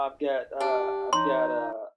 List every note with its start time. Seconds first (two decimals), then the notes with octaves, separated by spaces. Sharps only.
0.60 D4 G4
1.13 D#4 C#5 C6